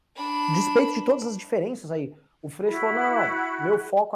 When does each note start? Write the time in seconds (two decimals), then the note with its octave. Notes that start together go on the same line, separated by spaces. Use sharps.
0.16 D4 B5
2.67 E4 F#4 B5